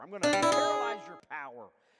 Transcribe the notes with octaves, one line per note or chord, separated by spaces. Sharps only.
D4
G3
E4
G#4